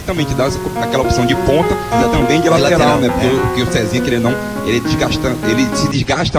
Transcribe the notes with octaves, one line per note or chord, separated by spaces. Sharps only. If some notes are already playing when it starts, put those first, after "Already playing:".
C#3
F#3
A#3
F4
F#3
G#4
A#3
F4
F3
B3
F2
F#4
F3
B3
G#3
C#4
D#3
D#3
G#3
C#4